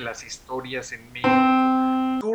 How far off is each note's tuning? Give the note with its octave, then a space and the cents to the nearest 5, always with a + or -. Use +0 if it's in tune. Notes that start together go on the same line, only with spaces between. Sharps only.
C4 -10